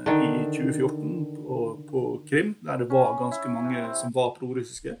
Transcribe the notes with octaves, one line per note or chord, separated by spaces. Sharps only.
D3 D#3
C#4
E4
C3
C4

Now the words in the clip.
i 2014 på, på Krim, der det var ganske mange som var pro-russiske.